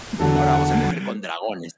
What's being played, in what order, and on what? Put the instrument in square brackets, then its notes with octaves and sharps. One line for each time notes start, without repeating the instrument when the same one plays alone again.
[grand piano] E2 D3 F#3 A4
F#5
F#5